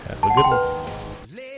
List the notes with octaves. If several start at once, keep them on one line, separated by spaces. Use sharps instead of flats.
A5
F#5
C6
G5
B4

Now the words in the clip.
Have a good one.